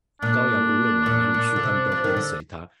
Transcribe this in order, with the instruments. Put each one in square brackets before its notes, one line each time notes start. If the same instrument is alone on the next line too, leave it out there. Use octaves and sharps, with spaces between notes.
[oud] A#2 [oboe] D4
[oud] A#2
A#2
D3
C3
F3
D#3
D3